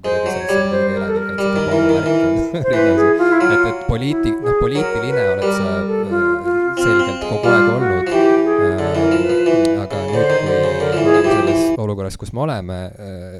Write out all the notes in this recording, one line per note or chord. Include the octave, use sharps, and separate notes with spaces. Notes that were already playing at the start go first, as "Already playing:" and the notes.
G#3 C5
F#3
C#5
G3
C5
A#4
A4
A#4
G3
D#3
E3
D#3
E3
C5
E3 B4
G#4
F4
E4
F#3 F4
E4
G#4
F#3 A#4
B4
G3 A#4
A#4
A4
F4
F4
C4 F4
C4
G#3
G3 F4
F#4
F3
E3 G4
G#4
D3 A4
E3
A#4
F3
B4
F3
E3 B4
C#3
C#3
D3 C5
D#3
D3 C5
C#3
D3 A#4
F3
E3
G#4
F3
E3 G4
F3
E3